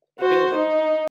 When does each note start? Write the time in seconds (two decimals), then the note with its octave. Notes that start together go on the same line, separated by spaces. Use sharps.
0.20 F#4 C5
0.55 D#4